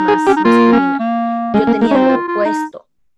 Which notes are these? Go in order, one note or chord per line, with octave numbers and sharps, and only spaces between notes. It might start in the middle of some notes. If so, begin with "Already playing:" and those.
Already playing: D#4
G#4
C#4 G4
D#4
A#3 F4
C#4
A#3
G#3 C#4
A#3
A#3 D#4
C#4
C4
F4
F4
D#4